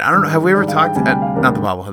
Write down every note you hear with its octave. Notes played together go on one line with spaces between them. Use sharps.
G#1 G#2 G3 D4
G#1 G#2 G3 D4 D5
F5
G5
D2 C3 G3 D4 G#5
G5
F5
D2 C3 G3 D4 A#4